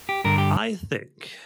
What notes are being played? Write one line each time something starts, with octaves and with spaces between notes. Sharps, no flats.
G4
G2 D3 A#4
G4